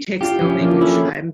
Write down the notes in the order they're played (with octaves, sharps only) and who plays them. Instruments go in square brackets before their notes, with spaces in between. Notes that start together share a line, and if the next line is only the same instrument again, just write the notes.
[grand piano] D4 F4 [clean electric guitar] G4
[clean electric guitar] F3 [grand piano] C#4 E4
[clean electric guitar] F3 [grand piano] A#3 D4
[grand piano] A3 C#4 [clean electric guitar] E4